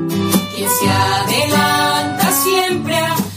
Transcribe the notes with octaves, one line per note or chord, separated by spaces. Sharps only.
D5
B4
F#5
C#4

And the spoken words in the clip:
Se adelanta siempre a